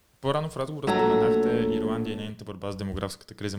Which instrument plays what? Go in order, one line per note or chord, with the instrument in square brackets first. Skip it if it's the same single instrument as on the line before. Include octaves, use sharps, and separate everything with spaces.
[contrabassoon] A#1 [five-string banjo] F#3 A#5 [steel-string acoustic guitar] A3 [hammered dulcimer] A4 G#5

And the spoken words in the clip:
По-рано в разговора споменахте Ирландия и нейната борба с демографската криза.